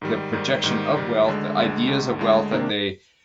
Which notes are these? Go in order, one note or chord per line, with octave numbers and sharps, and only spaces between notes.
G#2 D#3 G3
G#2 D#3 G3
G#2 D#3 G3
G#2 D#3 G3
D2 D3 G#3
D2 D3 G#3
D2 D3 G#3
D2 D3 G#3
C3 D#3 A#3 D4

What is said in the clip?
the projection of wealth, the ideas of wealth that they